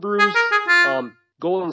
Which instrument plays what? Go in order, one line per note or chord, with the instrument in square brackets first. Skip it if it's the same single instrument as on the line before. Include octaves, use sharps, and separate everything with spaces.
[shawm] G#4
A#4
G#4
F4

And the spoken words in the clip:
bruise. Um, Golden